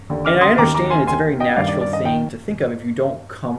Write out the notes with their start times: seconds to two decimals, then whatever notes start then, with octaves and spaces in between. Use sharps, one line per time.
0.10 D#2 D3
0.25 D6 F6
0.41 C6 D#6
0.58 D#2 D#3 A#5 D6
0.74 A#5 D6
0.90 G#5 C6
1.07 D#2 D#3 G#5 C6
1.40 D#5 G5
1.56 G2 D#3 D5 F5
1.68 D5
1.81 D5
1.93 D#5
2.05 D#3 D#5 G5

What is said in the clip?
And I understand it's a very natural thing to think of if you don't come